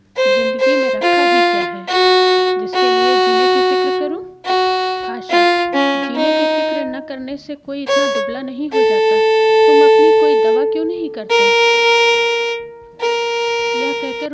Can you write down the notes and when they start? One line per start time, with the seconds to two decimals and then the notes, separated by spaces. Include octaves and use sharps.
0.16 C5
0.59 C5
1.02 F4
1.88 F#4
2.74 F#4
4.45 F#4
5.30 F4
5.73 C#4
6.16 D#4
7.87 C#5
8.72 A4
11.30 A#4
13.01 A#4